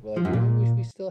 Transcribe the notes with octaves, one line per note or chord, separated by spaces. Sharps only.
F3
F#2
A#2